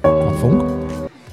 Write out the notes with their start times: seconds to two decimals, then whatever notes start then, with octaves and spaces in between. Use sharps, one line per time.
0.04 D#2 C#5
0.20 D#2
0.35 G3
0.51 B3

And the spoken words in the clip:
van Vonk.